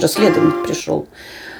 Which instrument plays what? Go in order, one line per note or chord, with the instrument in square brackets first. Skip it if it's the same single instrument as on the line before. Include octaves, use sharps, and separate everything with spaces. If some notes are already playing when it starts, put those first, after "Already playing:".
[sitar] C4 D4 G4 [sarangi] F4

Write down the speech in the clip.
же следом ведь пришел.